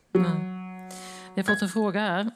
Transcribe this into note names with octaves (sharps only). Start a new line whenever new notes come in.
F#3
G#6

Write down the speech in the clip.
Nej. Vi har fått en fråga här.